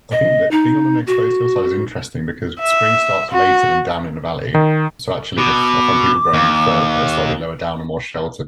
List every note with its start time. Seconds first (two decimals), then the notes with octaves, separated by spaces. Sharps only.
0.12 D#5
0.51 D#4
1.07 F#4
2.61 E5
3.31 F#4
4.55 D#3
5.38 B2 D6
6.33 D#2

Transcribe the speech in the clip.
I think that being on an exposed hillside is interesting because spring starts later than down in the valley. So actually, if I find people growing for, uh, slightly lower down and more sheltered